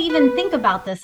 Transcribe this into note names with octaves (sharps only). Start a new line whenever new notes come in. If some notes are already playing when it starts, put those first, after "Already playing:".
B4